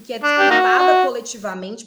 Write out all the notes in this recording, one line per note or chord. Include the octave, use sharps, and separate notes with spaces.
D4
G4
A#3 D#4 F#4
F#4